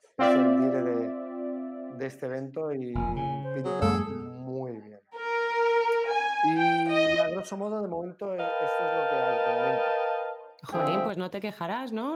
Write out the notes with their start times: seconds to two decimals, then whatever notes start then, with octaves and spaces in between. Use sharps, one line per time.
0.19 C4 F4 D5 E5
2.95 F1 G#5
3.16 C#3 G#5
3.44 C5
3.64 F#3 G#4
3.82 F#2 G#3 A#3 A4
5.17 A#4
6.09 G#5
6.57 G5
6.89 D#5
8.39 A#4 B4 D#5 F5 G5 A5
10.73 D3 F3 C4 G#4 E5 G5